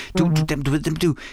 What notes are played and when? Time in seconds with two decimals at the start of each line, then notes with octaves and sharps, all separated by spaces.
0.15 F#3
0.22 F3
0.30 D#3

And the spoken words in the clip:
du, du, dem, du, ved, dem, du,